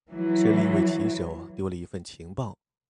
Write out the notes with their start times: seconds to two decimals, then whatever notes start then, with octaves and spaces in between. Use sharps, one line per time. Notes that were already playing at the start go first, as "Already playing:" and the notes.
0.11 E3 F#3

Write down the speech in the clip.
折了一位骑手，丢了一份情报；